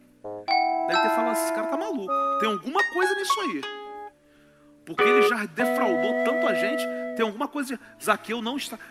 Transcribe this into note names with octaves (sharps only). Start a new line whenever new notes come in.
G#2
E4 F#5 G5
F4 A5 E6 G6
C#4 D#6
A#5
G#5
C#6
G#4
B3 F#4 G#4 D5
B3 E5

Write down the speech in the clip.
Deve ter falado, esse cara está maluco. Tem alguma coisa nisso aí. Porque ele já defraudou tanto a gente, tem alguma coisa Zaqueu não está.